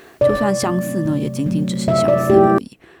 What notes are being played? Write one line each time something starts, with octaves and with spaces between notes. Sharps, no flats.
C3 D5
F#3 A3 C4
C3
F#3 A3 C4
C3 E5
D5
F#3 A3 E4 G4